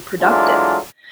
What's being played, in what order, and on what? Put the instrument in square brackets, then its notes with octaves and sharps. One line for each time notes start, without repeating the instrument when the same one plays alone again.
[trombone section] E3 F#3 G#3 A3 D4 F4